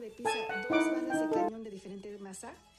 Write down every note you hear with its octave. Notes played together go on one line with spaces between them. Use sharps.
A4 G#5 A5
F#5
D#4 E4 F#5 D6
D#4 G5
F4 A4